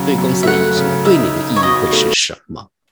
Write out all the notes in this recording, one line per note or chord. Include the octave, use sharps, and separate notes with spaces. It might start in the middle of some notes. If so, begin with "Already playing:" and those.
Already playing: C#3 F#3
F#2
E5
A3 F#5
C#3
D#4 E5
D#4
C#5
B2 D#5
A3